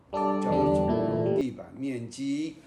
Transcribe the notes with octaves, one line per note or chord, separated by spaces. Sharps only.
G3 D4 A4 D5
E2 D3 G3 D4
A#2 A3 E4
G3